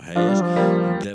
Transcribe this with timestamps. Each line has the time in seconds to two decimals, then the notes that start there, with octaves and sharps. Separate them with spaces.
0.15 F3 D4 F4
0.28 G3
0.41 F3
0.56 G3 A#3